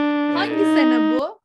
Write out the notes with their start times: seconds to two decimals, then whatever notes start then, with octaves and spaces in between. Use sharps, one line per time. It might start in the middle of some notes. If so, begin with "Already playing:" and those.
Already playing: D4
0.53 D#4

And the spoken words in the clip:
Hangi E, sene bu?